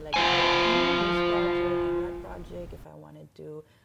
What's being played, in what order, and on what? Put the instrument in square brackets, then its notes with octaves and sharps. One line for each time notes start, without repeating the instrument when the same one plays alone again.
[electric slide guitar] F4 C5 G#5